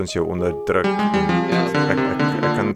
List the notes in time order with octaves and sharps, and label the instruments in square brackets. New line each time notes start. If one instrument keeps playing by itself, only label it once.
[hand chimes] D#5
F4
G#4
G#4
G#4
[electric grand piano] G3 [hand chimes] G#5
[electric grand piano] G#3 [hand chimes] G#5
[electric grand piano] G3 [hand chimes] G#4
[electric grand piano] F3 [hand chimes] C4
[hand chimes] G4
[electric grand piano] F3
[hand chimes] A#4
[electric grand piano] D3 [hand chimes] C4
[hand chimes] C4
[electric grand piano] C3
[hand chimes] D#4
[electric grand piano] D3 [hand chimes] A#3
[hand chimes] F4
[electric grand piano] D3
[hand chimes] A#3